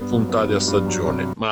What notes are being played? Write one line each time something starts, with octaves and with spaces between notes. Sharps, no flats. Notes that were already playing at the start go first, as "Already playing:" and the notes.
Already playing: G2 B3
F#3
B3
G2
G2
F#3
C3